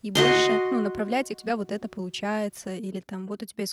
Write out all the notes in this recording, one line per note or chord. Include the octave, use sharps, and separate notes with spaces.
F#4 D#5 C6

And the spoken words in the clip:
и больше ну, направлять, у тебя вот это получается, или там вот у тебя есть